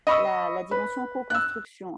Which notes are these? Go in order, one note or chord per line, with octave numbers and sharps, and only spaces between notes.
D#5 B5 C#6 E6
B4
E6 F#6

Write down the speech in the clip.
la, la dimension co-construction.